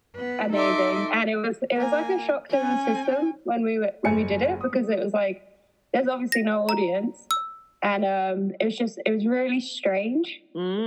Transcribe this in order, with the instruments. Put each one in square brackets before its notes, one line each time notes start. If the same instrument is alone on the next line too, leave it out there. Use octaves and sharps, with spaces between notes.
[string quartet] B3 B4
D#4 A4 D#5 E5 C6 D6
[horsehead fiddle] A#3 G#5
C#4 G#5
[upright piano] F#1 G#2 G#3 G#5 C#7
D#6
[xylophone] A#6
A#5
E6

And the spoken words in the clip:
amazing, and it was it was like a shock to the system when we were, when we did it because it was like there's obviously no audience, and um, it was just it was really strange, Mm.